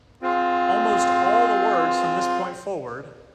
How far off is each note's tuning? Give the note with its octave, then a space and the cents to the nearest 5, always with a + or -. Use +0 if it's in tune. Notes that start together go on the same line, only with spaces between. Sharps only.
C4 +0 F4 +20 G#4 +20